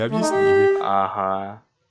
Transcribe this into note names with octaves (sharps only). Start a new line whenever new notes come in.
A3
D#4
G4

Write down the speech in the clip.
объяснили. Ага.